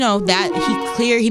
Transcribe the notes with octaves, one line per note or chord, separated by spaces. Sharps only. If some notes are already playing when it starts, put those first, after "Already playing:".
G#4
F#4
F4
D#4 F#4 A#4
C#4